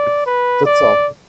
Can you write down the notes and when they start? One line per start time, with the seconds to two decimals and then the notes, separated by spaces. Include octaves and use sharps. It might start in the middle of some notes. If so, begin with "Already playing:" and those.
Already playing: D5
0.26 B4
0.66 D5